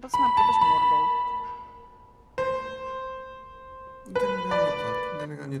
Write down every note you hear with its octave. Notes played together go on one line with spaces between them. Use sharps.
B5
A5
B5
C5
B4
D5